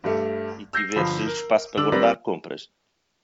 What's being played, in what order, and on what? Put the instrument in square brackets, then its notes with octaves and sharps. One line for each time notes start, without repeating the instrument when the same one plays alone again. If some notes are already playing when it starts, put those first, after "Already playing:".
[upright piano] G2 G3 A3
E6 G6 A#6 C7
G1 F3 B5
A#4
D3 D4 D6 E6 F#7
G3 C4 A#4 B4 D5 A#6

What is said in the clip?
e tiveres espaço para guardar, compras.